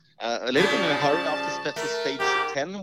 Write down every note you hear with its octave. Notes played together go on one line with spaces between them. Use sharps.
C#3 F3 G3 D5 A5
D5
A3 A#4
G#2 G4 A#4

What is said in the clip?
Uh, a little bit in a hurry after special stage 10.